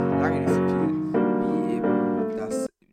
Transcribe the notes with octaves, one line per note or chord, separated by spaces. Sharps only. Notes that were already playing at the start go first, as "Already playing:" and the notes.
Already playing: F#2 C#3 F#3 A#3
F#2
C#3 F#3 A#3
D#3
G3 A#3 D4 F#4
D#3
G3 A#3 D4 F#4
A3
C4